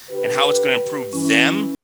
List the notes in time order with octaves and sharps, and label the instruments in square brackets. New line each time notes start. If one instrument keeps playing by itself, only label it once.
[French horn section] D3 G4 B4
[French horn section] E3 [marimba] C#4